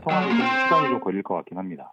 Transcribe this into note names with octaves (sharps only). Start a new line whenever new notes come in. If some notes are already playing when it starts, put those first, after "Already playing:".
F#3
G#3
A#3
C4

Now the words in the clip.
통합이 좀 시간이 좀 걸릴 것 같긴 합니다.